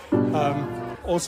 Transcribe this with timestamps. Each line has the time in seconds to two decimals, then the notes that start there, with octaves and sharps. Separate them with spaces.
0.12 B2 G3 D4
0.39 F4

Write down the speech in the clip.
ehm um, ons